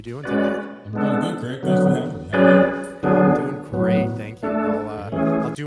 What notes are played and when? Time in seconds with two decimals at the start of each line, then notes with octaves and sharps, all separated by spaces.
0.24 G#3 C#4 F#4 B4 D5
0.93 G#3 B3 D4 A4
1.63 D3 F#3 B3
2.33 F#3 C#4 G#4 B4 D5
3.03 D3 F#3 B3 D4 G#4
3.72 A2 F#3 B3
4.43 A3 D4 A4
5.12 E3 A3 C#4 G#4